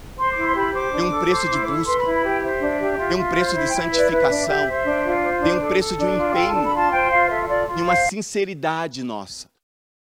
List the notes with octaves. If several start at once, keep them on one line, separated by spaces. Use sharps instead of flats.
C5 C6
E4 D6
C6
G4 B5
C5 D6
D4
A4
C5
E4
A4
B4 C6
E4 B5
B5
G4 G5
C5 E5
D4
G4
F4
F4
C5
E4 E5
G5
E4
E5
B4 D5
B4 E5
D4
G4
C5
D4
F4
C5
D4
A4
A4
D4
F4
A4 G5
D4 A5
B5
F4 A5
C5 G5
F4 F5
A4 E5
E5
F4 D5
F4
C5 F5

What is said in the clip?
Tem um preço de busca, tem um preço de santificação, tem um preço de um empenho em uma sinceridade nossa.